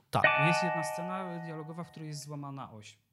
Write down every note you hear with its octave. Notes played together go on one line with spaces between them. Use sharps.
D#5 F#5 G#5 A5 D6